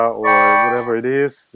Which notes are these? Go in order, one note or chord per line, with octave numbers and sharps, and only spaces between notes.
D5 G5 B5 C#6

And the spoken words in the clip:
or whatever it is.